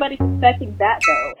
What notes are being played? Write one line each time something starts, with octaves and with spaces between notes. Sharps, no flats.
F#2
E6 B6 C#7 D#7 E7